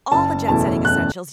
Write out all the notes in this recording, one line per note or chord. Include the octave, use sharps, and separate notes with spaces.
F#1 A5
E2 B2 A3 E4 A5
F#1 F#6